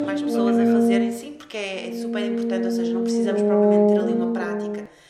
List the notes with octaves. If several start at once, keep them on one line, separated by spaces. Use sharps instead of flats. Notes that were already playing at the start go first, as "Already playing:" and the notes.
Already playing: D4
A#3
A#3
G#3
A#3
G#3